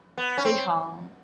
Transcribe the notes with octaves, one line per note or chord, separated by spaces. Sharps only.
B3
C#4
C4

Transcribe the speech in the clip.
非常